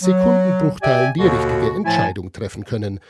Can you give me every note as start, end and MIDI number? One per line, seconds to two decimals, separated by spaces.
0.03 0.71 54
0.82 1.07 67
0.82 1.07 74
0.82 1.07 76
0.82 1.07 80
1.19 1.78 39
1.19 1.78 47
1.19 1.78 50
1.19 1.78 66
1.85 2.06 45
1.85 2.06 53
1.85 2.06 57
1.85 2.06 64
1.85 2.06 80
1.85 2.06 81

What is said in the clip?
Sekundenbruchteilen die richtige Entscheidung treffen können.